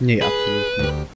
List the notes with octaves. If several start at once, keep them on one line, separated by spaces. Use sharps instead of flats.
G#4 B4
D2 G4